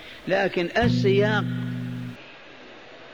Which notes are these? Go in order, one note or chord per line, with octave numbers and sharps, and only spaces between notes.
B2 F3